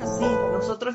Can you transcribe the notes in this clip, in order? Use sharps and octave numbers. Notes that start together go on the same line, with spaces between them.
A2 F3 A3
B4
B4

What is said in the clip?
así. Nosotros